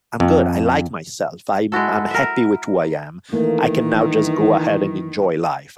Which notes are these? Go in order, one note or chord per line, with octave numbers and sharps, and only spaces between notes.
F2
G#3 E4 F#4 A4
A#4 E5
D#3 E3 A3 A#3